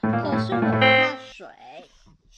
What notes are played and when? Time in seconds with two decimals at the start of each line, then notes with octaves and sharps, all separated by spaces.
0.03 A2 A3
0.13 A#2 A#3
0.23 G2 G3
0.32 A2 A3
0.52 A#2 A#3
0.62 A2 A3
0.72 A2 A3
0.81 C4